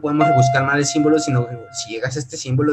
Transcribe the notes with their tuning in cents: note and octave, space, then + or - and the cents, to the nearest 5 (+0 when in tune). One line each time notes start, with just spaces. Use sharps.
F5 -25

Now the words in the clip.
podemos rebuscar más el símbolo, sino si llegas a este símbolo